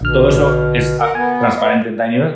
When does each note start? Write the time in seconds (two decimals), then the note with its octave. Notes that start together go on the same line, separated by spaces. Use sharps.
0.01 A#1 B2 D3 F6
1.00 A#4 F#5
1.15 B3 G#5
1.58 B3 D#5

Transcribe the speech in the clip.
Todo eso es ah, transparente en TinyBird.